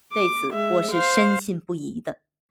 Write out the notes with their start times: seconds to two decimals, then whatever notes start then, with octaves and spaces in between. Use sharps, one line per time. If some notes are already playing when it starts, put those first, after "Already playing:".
0.13 D6
0.53 G#3 E5
0.92 C5 F5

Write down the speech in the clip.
对此，我是深信不疑的。